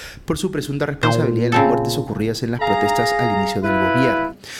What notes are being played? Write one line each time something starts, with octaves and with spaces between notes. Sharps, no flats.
A#2 C5
C#3 C4 A4
G#4 F5 A#5
E4 F4 B4 B5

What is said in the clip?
por su presunta responsabilidad en las muertes ocurridas en las protestas al inicio del gobierno.